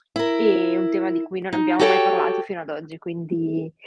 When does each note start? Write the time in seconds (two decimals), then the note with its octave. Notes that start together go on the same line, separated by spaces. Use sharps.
0.16 E4 A#4
1.53 D#4
1.79 F#4 G4 A4 C#5 F5 G5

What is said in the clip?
e un tema di cui non abbiamo mai parlato fino ad oggi, quindi